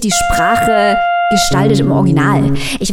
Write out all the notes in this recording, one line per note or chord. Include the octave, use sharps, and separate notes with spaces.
F5
C#3